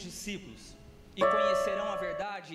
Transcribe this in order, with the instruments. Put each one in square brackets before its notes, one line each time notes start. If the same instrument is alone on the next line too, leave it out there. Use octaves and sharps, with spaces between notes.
[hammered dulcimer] C#5 D5 E5